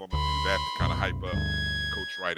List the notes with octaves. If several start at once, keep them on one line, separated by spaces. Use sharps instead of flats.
D2 B5 C6
C2 F#2 B2
D2 G2 G#6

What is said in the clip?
I'm gonna do that to kind of hype up the Coach Wright